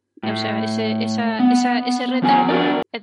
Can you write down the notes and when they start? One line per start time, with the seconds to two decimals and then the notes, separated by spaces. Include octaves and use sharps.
0.23 A2
1.40 B3
2.22 F3 C4 G#5
2.49 D4 F#4 A#4 D5